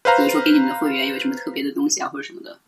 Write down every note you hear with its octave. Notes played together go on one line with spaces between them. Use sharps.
B4 C5 F5 A#5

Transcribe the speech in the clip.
比如说给你们的会员有什么特别的东西啊，或者什么的？